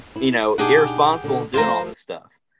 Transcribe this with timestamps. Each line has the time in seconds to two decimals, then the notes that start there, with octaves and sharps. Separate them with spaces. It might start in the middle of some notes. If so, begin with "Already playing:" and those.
0.16 E4
0.58 B2 D4 D#4 G4 G#4 F#5
1.24 B2 D3
1.54 F3 A3 C5 F5 A#5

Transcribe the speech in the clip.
you know irresponsible and doing all this stuff,